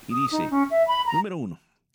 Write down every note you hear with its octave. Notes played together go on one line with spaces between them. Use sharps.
D#6
D#4
C#4
E5
B5
A#5